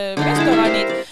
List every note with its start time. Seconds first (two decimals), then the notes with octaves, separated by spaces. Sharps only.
0.17 D3 D#4 C6
0.36 G#3 E4 A5
0.51 G3 E5 F5
0.65 A#4 C5
0.89 D5